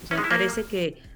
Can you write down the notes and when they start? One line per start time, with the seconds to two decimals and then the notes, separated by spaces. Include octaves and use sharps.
0.11 C#4
0.18 G#3
0.24 E4
0.31 A#3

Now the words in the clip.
O sea, me parece que